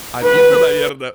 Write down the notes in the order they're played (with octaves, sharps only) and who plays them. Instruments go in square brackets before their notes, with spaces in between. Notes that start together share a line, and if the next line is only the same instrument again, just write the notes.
[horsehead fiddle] B4